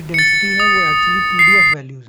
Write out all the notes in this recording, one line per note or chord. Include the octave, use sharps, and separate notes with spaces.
A6 C#7
D#6
C7